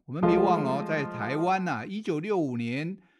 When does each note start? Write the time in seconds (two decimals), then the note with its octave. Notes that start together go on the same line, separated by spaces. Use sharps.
0.22 F3 G#3 A3 F4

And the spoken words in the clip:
我们别忘了，在台湾呐，一九六五年